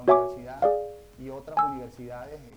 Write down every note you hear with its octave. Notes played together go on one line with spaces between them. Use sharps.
F#4 C#5 E5 G#5 C#6 D6
G#4 D5 F5
G#5 E6